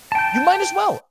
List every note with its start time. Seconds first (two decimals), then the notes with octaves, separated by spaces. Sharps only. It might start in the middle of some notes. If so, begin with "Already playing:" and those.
0.12 A5
0.15 G5
0.18 G6